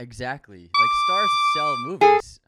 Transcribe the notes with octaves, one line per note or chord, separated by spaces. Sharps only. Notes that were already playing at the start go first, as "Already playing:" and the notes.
D6
G#4 A4